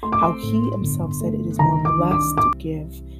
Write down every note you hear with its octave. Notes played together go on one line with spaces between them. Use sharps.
A3 C6
D6
C6
A2
G1
A3
D#3 A#5
D6
D4
D6
D6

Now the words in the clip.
how he himself said, It is more blessed to give